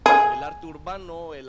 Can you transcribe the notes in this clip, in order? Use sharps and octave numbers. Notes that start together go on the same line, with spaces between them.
G#4